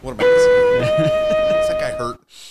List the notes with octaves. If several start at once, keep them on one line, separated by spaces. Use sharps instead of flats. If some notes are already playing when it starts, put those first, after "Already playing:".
B4
D#5